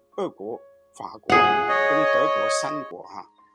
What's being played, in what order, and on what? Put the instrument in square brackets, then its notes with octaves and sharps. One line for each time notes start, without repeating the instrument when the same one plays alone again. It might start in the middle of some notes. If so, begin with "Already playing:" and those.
[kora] G#4 F#5
[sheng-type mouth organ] C#5 D#5